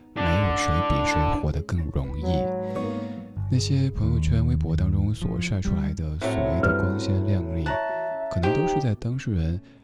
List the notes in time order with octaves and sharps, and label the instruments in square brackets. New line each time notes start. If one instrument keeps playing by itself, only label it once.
[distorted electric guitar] D3 D4
[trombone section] F#3
A#3
[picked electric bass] G1
D#2
F3
G3
[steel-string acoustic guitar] A2 F#3 [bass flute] C4
[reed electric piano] G2 [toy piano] B4
[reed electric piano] C#5 A#5 F#6 [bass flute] E5 [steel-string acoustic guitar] A5
[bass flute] D#4 [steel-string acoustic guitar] G4 [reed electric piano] C5 G5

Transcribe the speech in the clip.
没有谁比谁活得更容易。那些朋友圈、微博当中所晒出来的所谓的光鲜亮丽，可能都是在当事人